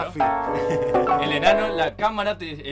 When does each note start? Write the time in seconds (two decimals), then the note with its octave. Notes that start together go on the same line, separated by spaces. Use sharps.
0.20 A#3 C#4 A4 E5 G5 D#6
0.46 B2 D3 G#4
0.94 C4 F#4 D5
1.07 A3 C#4 B4 F#5 C#6 E6
1.47 E3 C5 E5 A5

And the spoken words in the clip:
Huffy. El enano, la cámara te,